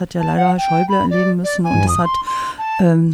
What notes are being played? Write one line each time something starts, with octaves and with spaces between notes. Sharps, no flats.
A5
F#5
G5
B5
D5
D5
G#5
D#6
C6
C6
A5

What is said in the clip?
hat ja leider Herr Schäuble erleben müssen und Mhm. das hat ähm,